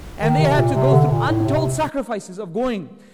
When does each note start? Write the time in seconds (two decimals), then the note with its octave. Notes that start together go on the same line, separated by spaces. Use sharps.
0.21 D#3
0.39 C3
0.57 A#2
0.74 C3
0.91 D3
1.10 A#2
1.28 A2
1.46 C3